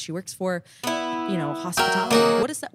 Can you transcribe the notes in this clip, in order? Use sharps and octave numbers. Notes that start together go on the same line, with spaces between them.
B3 E4
F#3 A#4 E5 G5
D#3 F#3 A#3 F#4 G#4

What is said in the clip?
She works for, you know, hospitality. What is that?